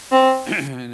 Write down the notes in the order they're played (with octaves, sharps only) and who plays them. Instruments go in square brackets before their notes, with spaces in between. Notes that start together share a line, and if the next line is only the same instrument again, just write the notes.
[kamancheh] C4